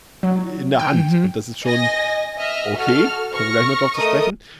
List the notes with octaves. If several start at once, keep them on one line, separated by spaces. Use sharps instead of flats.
F#3
G5
D#5 G#5 A#6
D#5 E5 F6
F#4 A4 F6
C#6 F6 A#6
A3 A#4 D#5 D#6